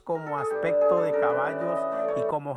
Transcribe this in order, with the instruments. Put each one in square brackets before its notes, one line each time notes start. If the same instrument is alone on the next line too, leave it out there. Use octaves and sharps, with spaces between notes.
[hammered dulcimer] A#4
A4
G#4
G2 G4
D3
D3 G#4
G2 A4
C#3 A#4
E3 B4
C#3 D5
E3 D#5
E3 D#5
A3 D5
A3 C#5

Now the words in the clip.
como aspecto de caballos y como